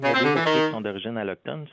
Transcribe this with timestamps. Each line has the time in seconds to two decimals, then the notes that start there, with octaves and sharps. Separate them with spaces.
0.02 C#3
0.13 C4
0.23 D3
0.33 E3
0.44 D#3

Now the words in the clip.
Il y a des accusés qui sont d'origine allochtone.